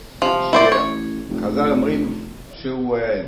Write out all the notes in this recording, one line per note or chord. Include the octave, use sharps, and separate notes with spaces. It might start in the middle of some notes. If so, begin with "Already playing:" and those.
C3 F3
E4 C5 D5
A1 C#5
F1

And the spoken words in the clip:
שחז"ל אומרים שהוא,